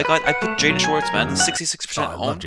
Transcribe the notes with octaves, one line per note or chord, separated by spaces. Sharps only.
B4
F#5
A3
B1
F#3
G#5
A#4
D#2
F#2
F#5